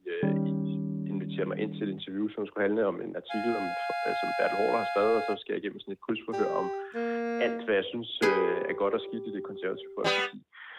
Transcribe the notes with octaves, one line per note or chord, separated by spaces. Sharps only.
D#3 G3 C#4
F5 G#5
G4
A#3
G4 G#4 B4
G3 B3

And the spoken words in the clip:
øh, I inviterer mig ind til et interview, som skulle handle om en artikel, om, altså, som Bertel Hårder har skrevet, og så skal jeg igennem sådan et krydsforhør om alt, hvad jeg synes øh, er godt og skidt i det konservative folkeparti.